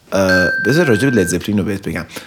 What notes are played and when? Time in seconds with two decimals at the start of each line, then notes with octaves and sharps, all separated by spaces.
0.29 G6